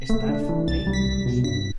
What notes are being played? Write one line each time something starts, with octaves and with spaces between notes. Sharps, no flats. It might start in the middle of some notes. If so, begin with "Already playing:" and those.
Already playing: C3 B6
A3
D4
E3
C2 A6
G3
B6
C2
B2
G2 B6